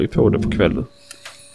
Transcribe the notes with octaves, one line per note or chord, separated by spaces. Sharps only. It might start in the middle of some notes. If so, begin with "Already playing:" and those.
G2 F3 A3
G1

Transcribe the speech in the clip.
ju på det på kvällen.